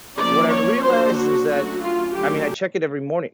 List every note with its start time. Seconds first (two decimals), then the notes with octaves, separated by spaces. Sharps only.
0.17 F3 A#3 C#4 D5
0.49 C#5
0.82 F#3 A#3 D4 C5
1.15 F#4
1.48 D3 F#3 A3 C#4 F#4
1.81 F4
2.13 D3 F#3 A3 C#4 G4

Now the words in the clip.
what I realized is that, I mean, I check it every morning.